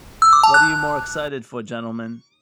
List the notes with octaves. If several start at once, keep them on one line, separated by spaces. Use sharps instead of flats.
E6
D6
A5
F#6